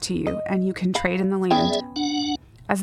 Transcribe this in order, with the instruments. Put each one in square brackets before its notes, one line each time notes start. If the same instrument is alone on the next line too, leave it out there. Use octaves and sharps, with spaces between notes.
[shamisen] D#5
F5 B5
[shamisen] B3 C#4 G5 [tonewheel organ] G#4 D5 E5
[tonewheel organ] D4 F#5